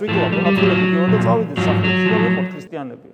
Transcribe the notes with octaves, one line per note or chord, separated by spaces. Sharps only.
A2 F3 A3
G3
G3
A2 F#3
F3
A#2 F3
G#2 F3 F#3
F#3
A2 F3